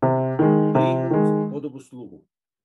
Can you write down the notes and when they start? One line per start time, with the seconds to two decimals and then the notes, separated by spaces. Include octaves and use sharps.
0.02 C3
0.39 D#3 G#3
0.75 C3
1.11 D#3 G#3